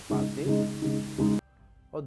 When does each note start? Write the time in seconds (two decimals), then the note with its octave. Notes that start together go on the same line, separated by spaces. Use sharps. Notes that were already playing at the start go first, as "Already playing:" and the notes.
0.10 C#3 G#3 D#4
0.46 C#3 G#3 D#4
0.82 C#3 G#3 D#4
1.18 C#3 G#3 D#4